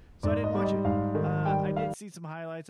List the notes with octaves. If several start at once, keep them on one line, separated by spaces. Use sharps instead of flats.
G#2 D5
D#5
G3 D5
D#5
G#2 F5
D#3
G3 G5
F5